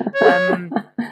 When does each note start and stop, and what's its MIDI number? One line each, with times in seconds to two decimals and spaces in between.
0.15 0.50 73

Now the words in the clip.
ähm,